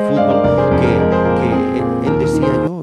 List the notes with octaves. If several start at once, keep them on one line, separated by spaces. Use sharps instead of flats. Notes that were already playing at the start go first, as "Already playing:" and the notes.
Already playing: G#3 C5 D#5
G2 D5 F5
A#4 D5
F1 A#4 D5
G#4 C5
F2
A#4
G#3 A#4
G#4 C5
A#2 A#4
A#4
C4 G#4
A#2
D#2 A#4
A#4
D#3
G#4 C5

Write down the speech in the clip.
fútbol que, que él decía, yo,